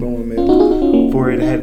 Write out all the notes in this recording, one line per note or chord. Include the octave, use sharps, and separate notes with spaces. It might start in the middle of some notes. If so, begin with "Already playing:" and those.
Already playing: B3
C#4 F4
D#4 F#4
F4 G#4
D#4 F#4
C#4 F4
A#3 C#4
D#4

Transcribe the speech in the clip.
going, Mel. For it had